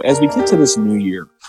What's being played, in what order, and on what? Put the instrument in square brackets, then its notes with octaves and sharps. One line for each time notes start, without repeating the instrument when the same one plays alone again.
[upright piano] D4 A#4
A#3
G4
A#3